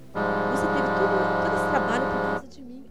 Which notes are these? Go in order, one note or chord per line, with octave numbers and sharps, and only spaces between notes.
G#2 F3 G3 G#3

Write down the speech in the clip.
você teve tudo, todo esse trabalho por causa de mim.